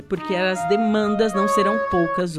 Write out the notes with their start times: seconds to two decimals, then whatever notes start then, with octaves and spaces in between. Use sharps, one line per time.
0.19 D#4
0.56 F5
1.05 D#5
1.35 C#5
1.86 C#5